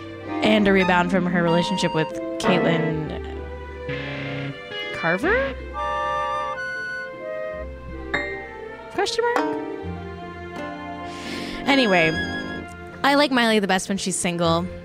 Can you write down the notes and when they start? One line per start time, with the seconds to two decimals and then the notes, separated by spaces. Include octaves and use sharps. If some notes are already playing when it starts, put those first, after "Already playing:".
0.24 D#4 F4 G4
0.80 G#3 A5 D#6
1.47 A#5
2.11 E4
2.44 D3 F3 F#3 A3 A#3 E5
3.89 C#3 C5
4.71 G#4
4.95 D5
5.24 A#3 C4
5.74 D5 G#5 A#5 D6
6.56 F#6
7.19 D#5
8.14 A#6 C7
9.36 D3 D#4
10.56 F2 D4
11.25 F#1
11.67 C4 G4 G#6
12.03 G#1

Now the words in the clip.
and a rebound from her relationship with Kaitlynn Carter? Question mark? Anyway, I like Miley the best when she's single,